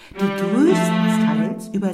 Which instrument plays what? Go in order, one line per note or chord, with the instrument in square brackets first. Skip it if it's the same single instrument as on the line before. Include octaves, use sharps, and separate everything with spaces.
[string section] G3
F3 A3